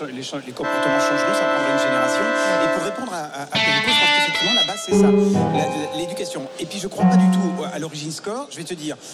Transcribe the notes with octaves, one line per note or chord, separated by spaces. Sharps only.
D4 E4 C5 E5 A5
A3
D4
E5
G3 G#4
B2 E3 F3
C5 G5 G#5
F3 F#3